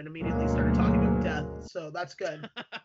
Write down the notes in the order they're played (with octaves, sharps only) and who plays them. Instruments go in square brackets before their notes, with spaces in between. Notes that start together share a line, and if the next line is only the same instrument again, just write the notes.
[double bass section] D2 G#2 B2 F#3 G#3 A#3